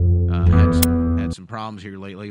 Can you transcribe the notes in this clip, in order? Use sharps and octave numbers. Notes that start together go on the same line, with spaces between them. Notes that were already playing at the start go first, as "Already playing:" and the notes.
Already playing: F2
F2
E2